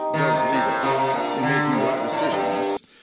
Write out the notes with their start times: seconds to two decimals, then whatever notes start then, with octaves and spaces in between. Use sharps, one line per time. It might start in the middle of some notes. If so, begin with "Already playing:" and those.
Already playing: C4 D#4 G4
0.14 D#3
0.23 A#4
0.28 D#5
0.33 C3
0.53 A2 C4
0.68 A2
0.83 C3 F4 A#4
0.98 C3
1.13 A#2 D4
1.42 D3 G4 D5
1.72 C3 C4
1.92 A#2
2.01 D#4 A#4
2.12 A2
2.31 G2 G3
2.62 A#4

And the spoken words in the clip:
does lead us in making right decisions,